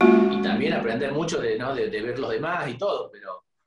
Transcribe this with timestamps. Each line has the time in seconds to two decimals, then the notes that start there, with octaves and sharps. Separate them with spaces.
0.01 G#3 A#3 C#4 F4 F#4